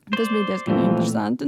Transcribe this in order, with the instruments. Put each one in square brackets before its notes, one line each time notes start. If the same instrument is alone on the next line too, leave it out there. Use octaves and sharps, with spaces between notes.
[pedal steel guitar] C5 D5
[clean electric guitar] A#2 A3 [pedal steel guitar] E3 C4 [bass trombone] F3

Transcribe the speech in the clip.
Tas bija diezgan interesanti.